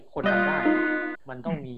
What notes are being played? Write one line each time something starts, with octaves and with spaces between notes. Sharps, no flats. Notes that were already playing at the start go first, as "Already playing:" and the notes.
G3 B3 F4 D#5 G6
D#4